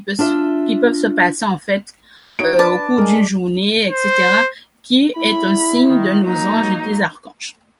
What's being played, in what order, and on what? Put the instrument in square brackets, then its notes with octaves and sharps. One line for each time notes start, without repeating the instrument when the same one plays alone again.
[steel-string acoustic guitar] D4 F4 E5
[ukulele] D#4 F#4 C#5 [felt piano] D7
[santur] D4 [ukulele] B4 [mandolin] A5
[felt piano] G#3 [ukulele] A#4 G#5
[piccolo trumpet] C5
[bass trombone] E4 [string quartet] B5
[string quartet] D#3
F#3 A#3 D#4